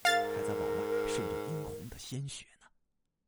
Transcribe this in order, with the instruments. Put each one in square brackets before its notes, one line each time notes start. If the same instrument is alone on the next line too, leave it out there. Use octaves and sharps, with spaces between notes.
[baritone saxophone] G#2 [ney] A#4 [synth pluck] F5 A6